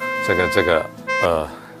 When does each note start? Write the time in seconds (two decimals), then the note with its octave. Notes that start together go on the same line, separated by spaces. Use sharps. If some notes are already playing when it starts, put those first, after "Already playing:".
Already playing: C5
1.08 C5